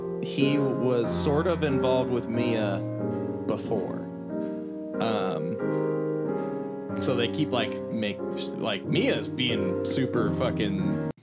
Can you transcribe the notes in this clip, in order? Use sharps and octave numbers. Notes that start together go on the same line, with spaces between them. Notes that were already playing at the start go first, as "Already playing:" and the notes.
Already playing: C3 F3 C4 G4 A#4
C#3 G#3 C4
F2 C3 F3
C3 G3 C#4
A#2 G3 C4 D#4
G2 G3 A#3 C#4 G#4
C3 F3 A#3 C#4
G3 A#3 D#4
G3 C4 G4 A#4
D#3 G#3 C4 G4 A#4
C3 G3 C#4 G#4
G2 G3 C#4 G4
C3 G3 C4
G3 C#4 F4 G#4
G2 D#3 A#3 F4
G2 G3 C4 F4 A#4
F2 C3 D#3
D#3 A#3 C#4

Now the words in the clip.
he was sort of involved with Mia before. Um so they keep like make like Mia's being super fucking